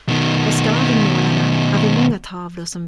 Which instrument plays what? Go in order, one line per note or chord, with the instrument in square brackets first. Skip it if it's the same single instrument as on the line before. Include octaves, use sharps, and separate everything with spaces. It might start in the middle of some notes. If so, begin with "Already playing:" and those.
[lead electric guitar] B2 D#3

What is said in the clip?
Hos Skagenmålarna har vi många tavlor som